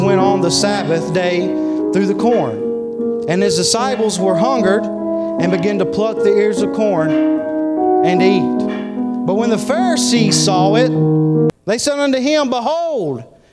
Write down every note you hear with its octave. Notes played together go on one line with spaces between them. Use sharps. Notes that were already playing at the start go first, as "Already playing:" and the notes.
Already playing: C#3 F#3
C#4
G#3
B4
D#4
G#4
A#3
A#3
A#3
A#4
G#3
E4
G#3
E4
C#4
A#4
A#4
C#4
D#4
D#4
F#4
B3
G#3
B3
G#3
B3
D#3
D#3
D#3
A#3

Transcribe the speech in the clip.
went on the Sabbath day through the corn. And his disciples were hungered and began to pluck the ears of corn and eat. But when the Pharisees saw it, they said unto him, Behold,